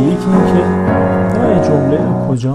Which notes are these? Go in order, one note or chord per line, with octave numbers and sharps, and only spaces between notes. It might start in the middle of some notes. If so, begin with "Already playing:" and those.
Already playing: B1 B2 G#3
F#1 F#2 C#3 F#3
G#1 F#2 F#3 C#4 C#5
F#1 F#2 F#3 D#4
B1 B2 F#3